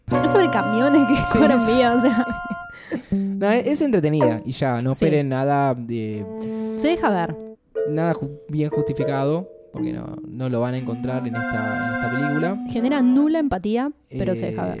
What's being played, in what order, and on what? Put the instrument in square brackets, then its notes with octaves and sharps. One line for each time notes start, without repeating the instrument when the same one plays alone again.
[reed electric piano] B2 D4 C#5 [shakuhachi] F5 [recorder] C6 [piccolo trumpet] F6
[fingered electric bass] G3
[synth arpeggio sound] D#4 B4 D5 A#5
[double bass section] A3
[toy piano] A4 C5 E5
E4 F#4 A4 A#4 E5
F4 A#4 B4 C#5 D#5
D#4 F#4
[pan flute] B3
[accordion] G3
C5 F5
F#3 A3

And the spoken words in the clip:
Es sobre camiones que Sí, cobran vida, o sea, No, es, es entretenida y ya, no Sí. esperen nada de... se deja ver. nada ju- bien justificado, porque no, no lo van a encontrar en esta, en esta película. Genera nula empatía, pero se deja ver.